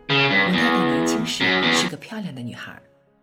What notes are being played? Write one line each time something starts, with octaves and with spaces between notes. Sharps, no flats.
C#3
G2
E2
F#2
E2